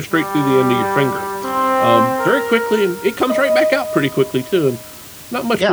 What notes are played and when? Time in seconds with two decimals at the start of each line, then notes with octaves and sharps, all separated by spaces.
0.11 G3
1.44 C4
2.19 A#4
3.29 D#5 B5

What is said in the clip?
straight through the end of your finger, um, very quickly, and it comes right back out pretty quickly too. And not much yeah.